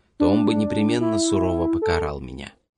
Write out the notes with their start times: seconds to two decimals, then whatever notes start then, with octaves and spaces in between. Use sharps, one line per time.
0.20 D4
1.01 E4
1.82 A4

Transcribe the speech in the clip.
то Он бы непременно сурово покарал меня».